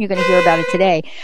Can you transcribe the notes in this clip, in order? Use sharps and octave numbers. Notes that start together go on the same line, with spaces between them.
B4 C5